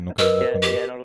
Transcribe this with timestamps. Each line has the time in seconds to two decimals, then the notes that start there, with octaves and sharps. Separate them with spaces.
0.19 A#4 B4 D#5 E6
0.62 G4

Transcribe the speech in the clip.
no quería andar con ella. ella no lo